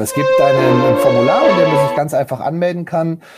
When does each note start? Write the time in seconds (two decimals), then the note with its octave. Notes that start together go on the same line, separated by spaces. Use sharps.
0.10 C5
0.54 A#3 D4 F4 A4
0.96 C#5
1.40 B3 E4 A4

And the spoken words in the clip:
Es gibt einen, ein Formular, in dem man sich ganz einfach anmelden kann,